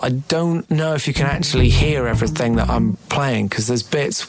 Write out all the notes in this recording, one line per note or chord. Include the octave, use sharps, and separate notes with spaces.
D#3
D3
F1
C#2
A2
D#3
B1
F#3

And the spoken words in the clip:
I don't know if you can actually hear everything that I'm playing because there's bits